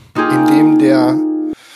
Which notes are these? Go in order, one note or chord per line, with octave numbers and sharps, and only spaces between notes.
A#3 D#4 F4 G4 G#4